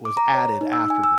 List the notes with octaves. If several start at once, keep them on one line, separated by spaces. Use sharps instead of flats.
D6
A#5
C#5
D#4
E6
G#5
E6